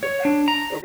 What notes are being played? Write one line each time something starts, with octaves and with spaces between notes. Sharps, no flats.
C#5
D4
A#5